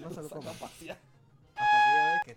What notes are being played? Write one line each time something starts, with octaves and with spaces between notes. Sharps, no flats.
G#5